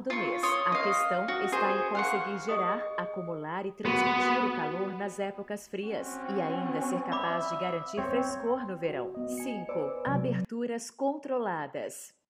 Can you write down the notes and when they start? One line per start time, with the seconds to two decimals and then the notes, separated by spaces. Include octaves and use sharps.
0.10 F4 C#6
0.43 C#5 C6 D#6
0.72 D#5 F5
1.28 F#4
1.52 G#4 C5
1.95 F5 F#5 C#6
2.49 G#4 D#5 D#6
3.85 B3 F#4 G#4
4.17 F#4
5.83 C4 C#4 F#4
7.12 D5 E5 B5 D6
7.98 C4 C5 C#5
8.88 F#4
9.15 B3 D#5
9.37 G#5 C#7
9.69 B4 C5 D5 D6 E6
10.07 C3 F#3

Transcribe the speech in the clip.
do mês. A questão está em conseguir gerar, acumular e transmitir o calor nas épocas frias e ainda ser capaz de garantir frescor no verão. 5. Aberturas controladas.